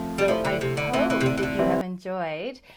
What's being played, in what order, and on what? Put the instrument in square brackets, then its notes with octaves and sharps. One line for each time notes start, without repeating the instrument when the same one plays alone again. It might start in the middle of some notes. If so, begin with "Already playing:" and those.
Already playing: [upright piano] F3 A3 C4
[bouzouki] G3
[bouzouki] F3 [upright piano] A3 E4 A4 C5
[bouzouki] D3
C3
D3
[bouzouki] E3 [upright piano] A3 C4 E4
[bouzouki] E3
C3
D3
E3
D3
[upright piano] E3 G3 C4 E4